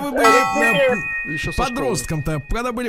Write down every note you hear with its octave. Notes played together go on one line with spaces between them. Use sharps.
G5 A5 C#6 E6 B6 D#7
A#6 D#7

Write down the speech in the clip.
вот, вы были э, подростком-то, когда были